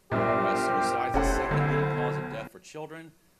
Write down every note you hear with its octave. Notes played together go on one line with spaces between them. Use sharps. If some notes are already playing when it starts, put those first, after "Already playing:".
B1 G2 A#2 G4 A#4 C5 E5 F6
F1 C#4 E4 A4 C5 F#5 G#6
B1 D3 A4